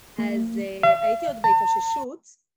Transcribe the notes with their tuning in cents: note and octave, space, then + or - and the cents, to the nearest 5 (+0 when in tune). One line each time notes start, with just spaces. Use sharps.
A#3 -40
F5 -45
A5 +45